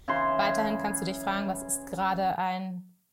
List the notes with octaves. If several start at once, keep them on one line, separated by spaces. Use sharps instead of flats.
C#3 E3 C6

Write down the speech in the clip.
Weiterhin kannst du dich fragen, was ist gerade ein